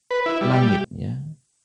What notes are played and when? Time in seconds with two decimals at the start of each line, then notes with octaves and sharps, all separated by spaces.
0.11 B4
0.26 E4
0.41 G3
0.63 G4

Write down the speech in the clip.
langit ya